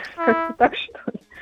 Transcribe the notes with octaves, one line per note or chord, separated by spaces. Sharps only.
E4